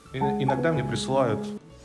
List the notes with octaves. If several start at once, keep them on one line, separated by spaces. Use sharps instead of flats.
G#3 F#5 A5
C#3
G#5
B3
C#2
G#3
C#3
G#3